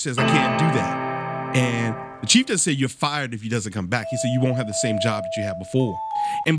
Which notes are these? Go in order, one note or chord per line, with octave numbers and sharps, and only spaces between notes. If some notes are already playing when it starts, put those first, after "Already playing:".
A1 C3 A3 D#6 E7 F#7
E5
E5
A5
G#5